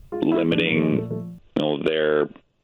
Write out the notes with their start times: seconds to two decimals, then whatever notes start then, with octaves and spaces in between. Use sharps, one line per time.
0.12 G#3 F4
0.32 G#3 E4
0.52 F3 D4
0.67 A#3
0.72 F3 A3
0.82 G#3
0.91 A#2
0.96 A3
1.11 F3 A3